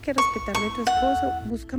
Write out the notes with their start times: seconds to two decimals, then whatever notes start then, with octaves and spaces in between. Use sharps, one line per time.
0.18 C#6
0.55 C#6
0.87 F#5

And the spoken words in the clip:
que respetar de tu esposo, busca